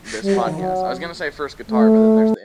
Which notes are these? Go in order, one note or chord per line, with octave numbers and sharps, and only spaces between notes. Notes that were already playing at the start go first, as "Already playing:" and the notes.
G3
F#3
D#3
F#3
A3